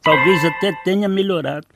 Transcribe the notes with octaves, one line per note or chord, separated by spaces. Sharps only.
B5
C5
A5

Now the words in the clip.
Talvez até tenha melhorado.